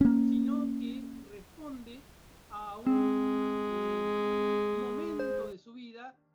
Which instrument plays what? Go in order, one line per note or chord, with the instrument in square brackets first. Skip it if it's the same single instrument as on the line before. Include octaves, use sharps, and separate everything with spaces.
[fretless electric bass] A#3 C#4
[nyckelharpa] G#3 [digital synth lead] C4
[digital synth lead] C5